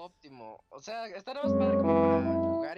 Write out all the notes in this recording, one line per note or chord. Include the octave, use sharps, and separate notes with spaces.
F#2 G#3 C4 C#5
E3
E4